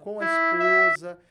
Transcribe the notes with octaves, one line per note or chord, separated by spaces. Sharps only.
E4
E5